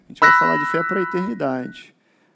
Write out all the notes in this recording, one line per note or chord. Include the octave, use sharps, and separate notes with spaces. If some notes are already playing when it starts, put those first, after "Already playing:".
B5 E6 F#6 A#6 B6